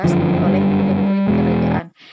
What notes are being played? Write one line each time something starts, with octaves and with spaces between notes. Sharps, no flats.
G1 F#2 D3 F3
F3
G3
E1 E2 B2 G#3